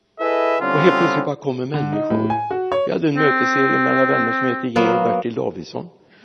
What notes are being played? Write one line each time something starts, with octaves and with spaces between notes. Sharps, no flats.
E4 G#4 A4 B4 D#5 E5
D3 G3 C4 C#4 E4 F4
D3
D#4
A2
G#5
F#4
C#5
C4
F#3 A#3 B3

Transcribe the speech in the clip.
Och helt plötsligt bara kommer människor. Vi hade en mötesserie med några vänner som heter Georg och Bertil Davidsson.